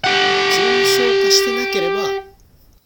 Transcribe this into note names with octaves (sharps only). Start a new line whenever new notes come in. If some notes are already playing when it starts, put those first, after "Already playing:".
G4 F#5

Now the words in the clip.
重症化してなければ、